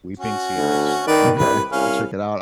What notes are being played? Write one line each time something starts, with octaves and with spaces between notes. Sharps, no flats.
C#4 F#4
D2
D#3 B4 D5
C2 B4
C2 C#4 F5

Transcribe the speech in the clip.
Weeping Cedars. Mhm. Okay, I'll check it out.